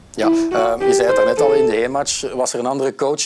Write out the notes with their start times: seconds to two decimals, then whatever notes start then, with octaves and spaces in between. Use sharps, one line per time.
0.23 E4
0.52 F#4
0.81 G4
1.09 C5
1.37 A4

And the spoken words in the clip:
Ja, uh, je zei het daarnet al, in de heenmatch was er een andere coach